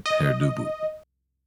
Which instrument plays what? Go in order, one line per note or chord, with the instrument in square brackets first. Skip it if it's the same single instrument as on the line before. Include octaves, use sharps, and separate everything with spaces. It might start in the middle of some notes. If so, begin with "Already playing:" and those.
[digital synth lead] D#5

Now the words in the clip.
پردو بود.